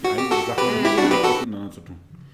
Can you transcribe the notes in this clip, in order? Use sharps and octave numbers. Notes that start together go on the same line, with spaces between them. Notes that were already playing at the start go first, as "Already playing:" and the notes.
F#4
G4
F#4 A4
G4 B4
E4 G4
D4 F#4
G4 B4
F#4 A4